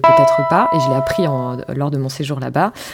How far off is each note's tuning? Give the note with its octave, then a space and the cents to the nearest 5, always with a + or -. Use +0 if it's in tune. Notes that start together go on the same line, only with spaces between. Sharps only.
E5 +0 B5 +0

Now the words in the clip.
peut-être pas, et je l'ai appris lors de mon séjour là-bas.